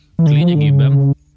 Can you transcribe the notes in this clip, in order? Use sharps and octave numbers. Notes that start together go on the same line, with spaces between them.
E3
D3
F3
D3
C#3